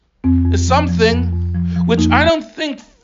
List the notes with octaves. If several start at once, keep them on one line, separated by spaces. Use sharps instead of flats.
F2 C4
F2
F3
F3
F2
F2
F3
F3
F2 A#3 D#4